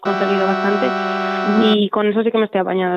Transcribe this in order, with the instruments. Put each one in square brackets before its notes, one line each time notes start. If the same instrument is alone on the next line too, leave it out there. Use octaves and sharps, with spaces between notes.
[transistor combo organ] G3 F#4 E5